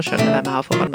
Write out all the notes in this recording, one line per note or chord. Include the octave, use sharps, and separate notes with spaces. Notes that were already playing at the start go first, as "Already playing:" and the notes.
F#4
E2 C3 E3 A3 D4 G4
F#4
D#3 F#3 F4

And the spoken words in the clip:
å skjønne hvem jeg har foran